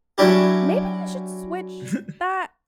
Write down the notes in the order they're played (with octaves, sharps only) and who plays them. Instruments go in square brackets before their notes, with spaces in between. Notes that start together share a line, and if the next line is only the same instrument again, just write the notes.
[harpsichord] F#3 C#4 D4 E4 G4